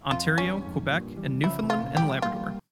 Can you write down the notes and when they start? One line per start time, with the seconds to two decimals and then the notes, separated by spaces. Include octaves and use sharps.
0.11 F2 F4
0.38 E2 G2 C#4
0.64 F2 G#2
0.90 G2 A#2
1.16 E3 G3
1.43 C#3 F3 E4
1.63 C3 E3
1.70 F4
1.83 A#2 C#3
1.97 G4
2.02 F3 G#3
2.22 G3 A#3 F4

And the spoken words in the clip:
Ontario, Quebec, and Newfoundland and Labrador.